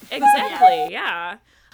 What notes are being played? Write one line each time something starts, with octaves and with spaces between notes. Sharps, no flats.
G#5
F#5